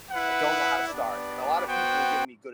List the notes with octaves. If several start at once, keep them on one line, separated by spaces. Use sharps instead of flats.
E4 B4 F#5
B3 D4 G4 B4 D5
B3 F#4 C5 G5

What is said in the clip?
I don't know how to start, and a lot of people were giving me good